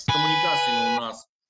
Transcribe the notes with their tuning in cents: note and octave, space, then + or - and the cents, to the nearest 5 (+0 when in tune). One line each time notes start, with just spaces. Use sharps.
B4 +0 G#5 +0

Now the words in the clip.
с коммуникациями у нас